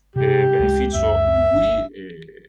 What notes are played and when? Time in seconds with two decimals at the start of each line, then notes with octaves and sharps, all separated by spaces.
0.16 G2 C3 G4
0.59 C#2 G#3
0.94 C#2 F#2 E5
1.53 G1